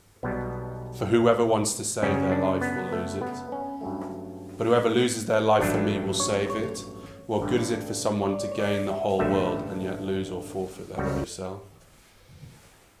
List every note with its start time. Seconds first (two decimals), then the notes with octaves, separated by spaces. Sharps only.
0.23 B1 B2 G3 B3
2.02 F#2 C#3 G3 C#4
2.32 D4
2.61 B3
2.92 A3
3.21 B3
3.52 C#4
3.81 G2 F#3 A3
5.60 A1 G2 F#3 A3 D4
6.20 C#5
6.50 C#5
7.40 A1 G2 D3 G3
8.22 C#5
8.30 D5
8.52 C#5
8.59 D5
8.89 E5
9.19 A1 G2 D3 A3 E5
10.97 C#2 C#3 G3 F#4